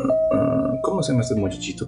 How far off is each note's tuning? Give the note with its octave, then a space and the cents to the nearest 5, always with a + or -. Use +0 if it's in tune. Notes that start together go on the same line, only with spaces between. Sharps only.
D#5 +40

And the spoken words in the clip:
¿Cómo se llama este muchachito?